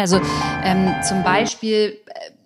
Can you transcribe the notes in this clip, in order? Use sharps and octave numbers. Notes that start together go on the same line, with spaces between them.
F1 D#2 D3 C6
D6
C6
G5
F5
G5
F5
D3 G#3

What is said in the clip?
Also ähm, zum Beispiel äh,